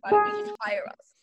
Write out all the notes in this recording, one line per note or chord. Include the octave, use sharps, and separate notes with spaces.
G#4